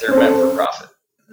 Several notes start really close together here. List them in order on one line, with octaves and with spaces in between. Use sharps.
C#4 C5 C4 A4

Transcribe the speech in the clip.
They're meant for profit.